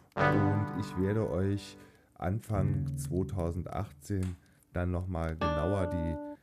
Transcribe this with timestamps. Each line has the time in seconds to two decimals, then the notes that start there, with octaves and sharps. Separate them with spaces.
0.16 B1 G2 D3 B3
2.55 D#2 C#3
5.41 D4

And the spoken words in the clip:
Und ich werde euch Anfang 2018 dann nochmal genauer die